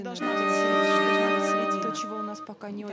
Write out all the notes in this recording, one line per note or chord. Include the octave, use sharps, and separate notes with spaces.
G3 D4 D#4 D#5 D#6